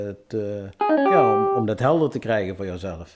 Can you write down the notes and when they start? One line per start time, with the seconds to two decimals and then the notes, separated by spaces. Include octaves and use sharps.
0.81 G#4
0.89 D#4
0.97 C#4
1.06 G4